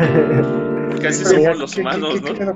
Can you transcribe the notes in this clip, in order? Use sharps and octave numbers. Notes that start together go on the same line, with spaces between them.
D3 A3 A#3 F4 G4 A#4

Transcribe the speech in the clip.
Porque así somos los humanos, ¿qué, ¿no?